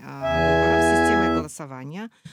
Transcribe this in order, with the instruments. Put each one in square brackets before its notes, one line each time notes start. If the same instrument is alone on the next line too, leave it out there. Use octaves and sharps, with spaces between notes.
[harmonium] E2 E5 [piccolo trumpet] G#5